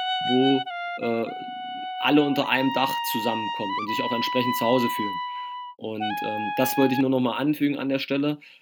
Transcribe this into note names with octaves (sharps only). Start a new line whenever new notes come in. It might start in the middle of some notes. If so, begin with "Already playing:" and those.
Already playing: F#5
F#5
F5
F5
F5
F#5
B5
A#5
B5
D6
B5
F#5
G#5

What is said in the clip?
wo äh, alle unter einem Dach zusammenkommen und sich auch entsprechend zu Hause fühlen. Und ähm, das wollte ich nur noch mal anfügen an der Stelle.